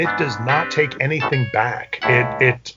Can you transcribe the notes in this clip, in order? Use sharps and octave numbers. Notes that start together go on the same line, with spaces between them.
G#2 E3 B3 D4
C4 D4 G4 B4 G5
G#1 A2 C#3 A4 A5
C#5
C#2 A2 E4 F#5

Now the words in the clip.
it does not take anything back. It it